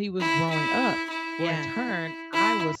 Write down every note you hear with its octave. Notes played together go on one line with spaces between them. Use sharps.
E4
E4
E4
E4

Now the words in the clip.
he was growing up. Well, yeah. in turn, I was